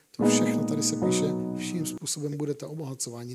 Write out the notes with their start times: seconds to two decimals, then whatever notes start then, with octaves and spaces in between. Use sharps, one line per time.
0.19 A#2 G#3 B3 D#4
1.02 B2 F#3 B3 D#4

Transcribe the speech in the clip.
to všechno tady se píše, vším způsobem budete obohacování.